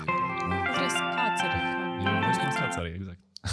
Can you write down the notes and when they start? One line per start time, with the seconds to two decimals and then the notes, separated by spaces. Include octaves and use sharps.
0.08 F3 C4 C5
0.29 G4
0.51 G4
0.66 F5
0.74 F3 C4 D5
0.96 F5
1.18 A5
1.40 F3 C4 G5
2.06 F3 A3 C4 G5
2.23 A5
2.40 G5
2.56 F5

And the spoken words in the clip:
de faci, da? Eu vreau să cațere ca Eu vreau să mă unița. cațăr, exact.